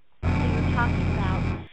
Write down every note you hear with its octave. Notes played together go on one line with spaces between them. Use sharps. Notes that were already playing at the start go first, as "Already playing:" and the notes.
E1 F2 B2 D3